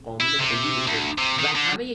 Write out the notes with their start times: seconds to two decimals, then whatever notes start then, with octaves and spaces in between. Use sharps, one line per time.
0.21 E4
0.39 C3
0.87 D2
1.18 C3
1.39 D#3
1.55 D3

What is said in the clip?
قانون کلی بشه و همه